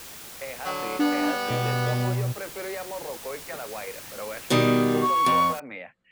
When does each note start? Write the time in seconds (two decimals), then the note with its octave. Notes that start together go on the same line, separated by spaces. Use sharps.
0.65 D3 F#3
0.99 G3 B3 D4
1.50 B2
4.50 B2 D#3 G3
5.02 C#6
5.26 F2